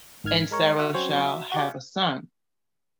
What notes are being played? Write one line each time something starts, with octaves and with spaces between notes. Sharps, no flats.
G#1 D#3 F6 G#6
G#3 A#4 C#5
F#4 E5 F#5
F#3 C4 C#4 C5 C#5
F#4 E5
F#4 G4 D5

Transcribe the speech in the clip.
and Sarah shall have a son.